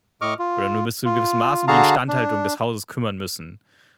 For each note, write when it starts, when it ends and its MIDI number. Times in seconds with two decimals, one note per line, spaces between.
0.21 0.34 45
0.21 0.34 75
0.21 0.34 85
0.21 0.34 86
0.21 0.34 89
0.39 0.84 65
1.05 1.65 65
1.68 1.95 50
1.68 1.95 66
1.68 1.95 68
1.68 1.95 77
1.68 1.95 81
1.68 1.95 82
2.08 2.54 62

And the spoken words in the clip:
oder nur bis zu einem gewissen Maß um die Instandhaltung des Hauses kümmern müssen